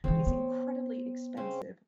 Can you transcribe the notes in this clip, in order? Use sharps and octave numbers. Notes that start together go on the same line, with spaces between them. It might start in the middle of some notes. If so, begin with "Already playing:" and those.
C#3 E3 C4 C#5
B3
C#3 C4 C#4